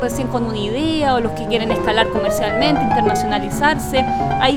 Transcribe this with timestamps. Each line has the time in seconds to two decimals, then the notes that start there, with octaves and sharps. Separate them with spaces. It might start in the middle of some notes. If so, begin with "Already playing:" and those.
Already playing: A#2 C#5
0.11 C2
0.34 B3
0.57 B2
0.79 G#2
1.02 G#2
1.25 D#3
1.47 G#3
1.70 F#3 C5
1.85 B4
1.93 F#3
2.00 C5
2.15 G#3 D5
2.27 D#5
2.38 D#3
2.49 E5
2.61 E3 F5
2.76 G5
2.83 A2
2.91 G#5
3.06 G#4 F#5
3.29 C#4
3.51 D2
3.74 D2
3.97 D#2 G5
4.08 G5
4.20 C#3 F5
4.31 G5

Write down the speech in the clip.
recién con una idea o los que quieren escalar comercialmente, internacionalizarse, hay